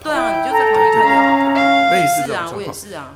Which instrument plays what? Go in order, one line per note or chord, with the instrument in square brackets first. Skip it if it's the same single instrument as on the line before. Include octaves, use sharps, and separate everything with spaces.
[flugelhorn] E4 [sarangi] G5
[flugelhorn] A4 [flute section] A#5
[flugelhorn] C#4 [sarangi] F5
[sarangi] F5